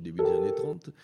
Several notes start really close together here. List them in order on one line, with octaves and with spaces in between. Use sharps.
A4 A#4 G4